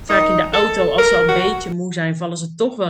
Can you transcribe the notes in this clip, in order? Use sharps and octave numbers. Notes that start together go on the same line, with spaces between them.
D#4
A4
A#4
F#4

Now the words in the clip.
Vaak in de auto, als ze al een beetje moe zijn, vallen ze toch wel